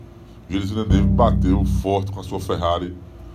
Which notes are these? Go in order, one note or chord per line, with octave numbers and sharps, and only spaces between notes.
B1 F#2 D#3 G3